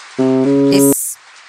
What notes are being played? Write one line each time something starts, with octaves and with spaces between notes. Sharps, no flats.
C3
C#3
C#3